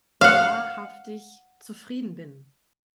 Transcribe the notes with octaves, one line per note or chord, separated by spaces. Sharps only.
F5 F#5